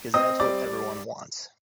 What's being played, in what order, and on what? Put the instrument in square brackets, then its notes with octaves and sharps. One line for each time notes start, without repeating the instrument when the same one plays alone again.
[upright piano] C4 D#5 D#6
G3 D5 D6